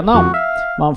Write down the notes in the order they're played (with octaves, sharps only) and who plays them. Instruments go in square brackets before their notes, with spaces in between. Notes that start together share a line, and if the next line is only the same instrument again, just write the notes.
[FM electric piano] F2 [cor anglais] F#4
[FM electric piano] E5 [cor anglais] F5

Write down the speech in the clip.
namn. Man